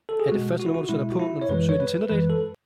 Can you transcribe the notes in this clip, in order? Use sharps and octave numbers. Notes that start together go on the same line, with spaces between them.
A4
G#4
B2 G#3 F#4
F#4
E4
F#4
B2 G#3 E4
F#4
E4
C#5
F#2 E3 G#3 B4
C#5
B4
F#2 E3 G#3 B4
A4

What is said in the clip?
er det første nummer, du sætter på, når du får besøg i din Tinder-date?